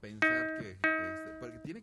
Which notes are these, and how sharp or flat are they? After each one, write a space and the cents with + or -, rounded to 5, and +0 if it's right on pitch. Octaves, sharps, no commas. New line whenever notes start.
D#4 +30
D#4 +35